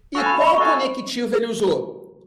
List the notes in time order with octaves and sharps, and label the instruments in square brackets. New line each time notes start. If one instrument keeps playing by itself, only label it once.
[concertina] F#4 A4 F5 G#5 [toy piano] C#6
[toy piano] B5
B5
C#6
[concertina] F#4 A4 F5 G#5 [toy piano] C#6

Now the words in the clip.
E qual conectivo ele usou?